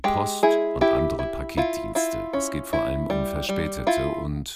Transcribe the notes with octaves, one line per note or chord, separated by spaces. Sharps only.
G#3 G4
E4 G#4
E4 G4
E4
E4 F4
E4 F4
C#4
E4
G3
G3
E4 F4